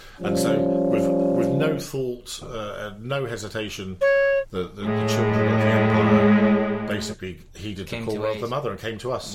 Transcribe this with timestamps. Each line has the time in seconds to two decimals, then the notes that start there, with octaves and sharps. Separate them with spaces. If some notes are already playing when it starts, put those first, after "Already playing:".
0.20 F3 G3 C#4
4.01 C#5
4.83 A2 G#3